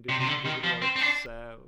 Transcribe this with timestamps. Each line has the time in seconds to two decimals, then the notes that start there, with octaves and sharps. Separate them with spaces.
0.09 C3
0.20 C3
0.26 D3
0.46 D#3
0.64 F3
0.82 C4
0.96 C4
1.01 D4